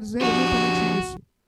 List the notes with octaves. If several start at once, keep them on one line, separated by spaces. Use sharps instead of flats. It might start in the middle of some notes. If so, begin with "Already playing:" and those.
F3 D4 F#4 G4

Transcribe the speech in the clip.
dizendo é justamente isso.